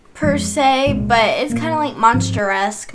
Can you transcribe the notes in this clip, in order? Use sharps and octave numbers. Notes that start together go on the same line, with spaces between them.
F2 F3 G#3
C2 A#2 G#3
A#2 A#3
G#2 F3 C4